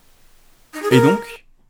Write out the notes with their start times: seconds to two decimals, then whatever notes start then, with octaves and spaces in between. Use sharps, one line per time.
0.74 D#4
0.82 G#4
0.91 A#4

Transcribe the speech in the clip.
Et donc,